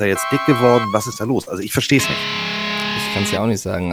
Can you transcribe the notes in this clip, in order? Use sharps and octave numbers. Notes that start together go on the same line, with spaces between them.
E5 G5 C6 C#6
G#3 E5